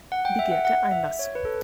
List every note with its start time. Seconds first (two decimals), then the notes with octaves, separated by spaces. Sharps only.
0.12 F#5
0.25 G5
0.39 E5
0.52 F#5
0.65 F#5
0.92 E5
1.19 C#5
1.35 B4
1.45 A4